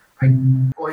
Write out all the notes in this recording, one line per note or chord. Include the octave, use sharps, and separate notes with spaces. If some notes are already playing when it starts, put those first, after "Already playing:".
C3